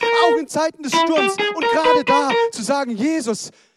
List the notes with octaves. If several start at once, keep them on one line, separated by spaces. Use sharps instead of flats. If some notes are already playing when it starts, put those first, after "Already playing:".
A#4
E4
G4
G#4
A#4
B4
B4
A#4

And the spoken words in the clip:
Auch in Zeiten des Sturms. Und gerade da zu sagen, Jesus,